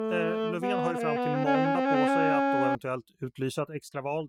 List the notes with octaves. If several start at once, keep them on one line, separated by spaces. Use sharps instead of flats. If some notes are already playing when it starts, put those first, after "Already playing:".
Already playing: A3
B3
B3
A#3
B3
C4
C#4
C4
C#4
C4
C#4
C4
C#4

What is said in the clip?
Eh, Löfven har ju fram till måndag på sig att då eventuellt utlysa ett extraval.